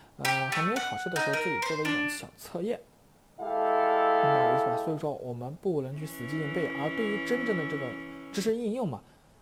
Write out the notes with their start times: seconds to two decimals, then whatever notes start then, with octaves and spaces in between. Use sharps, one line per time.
0.25 G4
0.52 A3
0.76 F#5
1.16 D#4
1.33 A#4
1.62 C5
1.85 D4
3.40 G#3 E4 G4 A4 E5 F5
5.96 E3 C#4